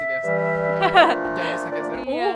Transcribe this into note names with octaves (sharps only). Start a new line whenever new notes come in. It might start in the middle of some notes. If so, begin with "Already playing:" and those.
Already playing: E5
G2 E3 G3
A#2 F3 A3 D4
A#2 F3 A3 D4 D5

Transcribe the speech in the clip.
ideas. Ya no sé qué hacer. Uh,